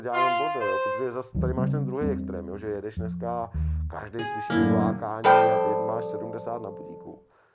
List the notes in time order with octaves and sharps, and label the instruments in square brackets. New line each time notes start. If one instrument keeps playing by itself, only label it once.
[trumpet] F4
C5
[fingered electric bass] D#2 D#3 E3 F#3
C#3 G3 B3 C4
E2 G3 C4 D4
F2
D#2
[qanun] G#4
[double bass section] F#2 A2 D3 [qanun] A#3 E4
[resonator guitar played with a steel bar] F2 G3 A4 C5 G5